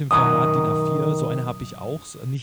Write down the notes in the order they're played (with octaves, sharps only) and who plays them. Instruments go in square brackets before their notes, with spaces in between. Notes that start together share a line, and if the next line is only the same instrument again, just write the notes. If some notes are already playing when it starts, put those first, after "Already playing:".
[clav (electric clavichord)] F#2 B2 F#3 [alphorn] D#3 [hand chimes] D#6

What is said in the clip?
im Format DIN A4, so eine habe ich auch, nicht